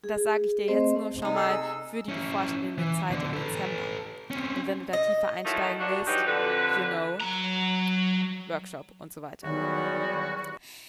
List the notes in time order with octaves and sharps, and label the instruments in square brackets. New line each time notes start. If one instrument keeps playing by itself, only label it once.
[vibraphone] G#4
A3 C4 C5 D#5
[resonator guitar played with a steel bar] C3 D#4
[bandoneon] G#4 A4
E6
[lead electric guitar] C#4 E4
E3
B2 D3
A4 B4
C4 C#4
[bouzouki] D#5
[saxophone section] D#3 F3 F#3 A3 D#4 E4
D4 F#4
G2 E3 F#3 G3 D#4 G4
F2 D3 B4
[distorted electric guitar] F#3 A#5
[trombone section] E2 F#3 G3 [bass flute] D#3 [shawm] F#4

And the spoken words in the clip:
Das sage ich dir jetzt nur schon mal für die bevorstehende Zeit im Dezember. Und wenn du da tiefer einsteigen willst, you know, Workshop und so weiter.